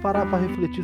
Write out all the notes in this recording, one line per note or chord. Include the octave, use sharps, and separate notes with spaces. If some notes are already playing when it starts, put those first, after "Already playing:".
Already playing: F4
G2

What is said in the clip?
parar para refletir